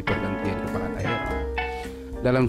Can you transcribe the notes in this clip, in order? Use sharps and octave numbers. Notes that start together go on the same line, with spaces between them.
A3 B3 C#4 F4 A4 C#5
D3 C4 F4 G#4 B4 E5
F#5 A5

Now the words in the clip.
pergantian kepala daerah. Dalam